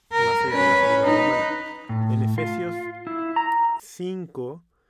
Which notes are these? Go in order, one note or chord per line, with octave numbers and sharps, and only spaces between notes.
A#4
C#4 B4
D#4 B4
A2
F4
E4
A#5